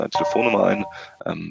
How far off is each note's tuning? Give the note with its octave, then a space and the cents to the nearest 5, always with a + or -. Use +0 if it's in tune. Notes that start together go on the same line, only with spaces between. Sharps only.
D5 +0 G5 -40 A#5 +15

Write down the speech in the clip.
deine Telefonnummer ein. Ähm,